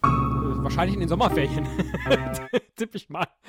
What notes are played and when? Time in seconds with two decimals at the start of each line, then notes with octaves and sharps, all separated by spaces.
0.04 C2 A#2 C#3 C#6 D#6 E6
1.30 D#4 G4
2.06 C3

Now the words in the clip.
Äh, wahrscheinlich in den Sommerferien. Tipp ich mal.